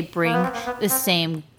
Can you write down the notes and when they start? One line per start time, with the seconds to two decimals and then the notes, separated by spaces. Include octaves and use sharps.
0.24 A#3
0.33 B3
0.43 C4
0.54 A#3
0.66 B3
0.90 C4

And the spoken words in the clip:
bring the same